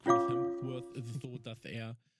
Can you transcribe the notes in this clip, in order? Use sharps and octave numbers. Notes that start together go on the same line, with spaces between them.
C#4 F4 C#5 F5 D6